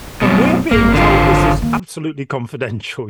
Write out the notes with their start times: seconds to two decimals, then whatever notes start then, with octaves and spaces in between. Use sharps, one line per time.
0.22 F#2 B2 C4
0.71 G#1 F#2 A#3
0.94 D3 F4
1.62 D#3 A#3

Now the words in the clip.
and we're being told this is absolutely confidential.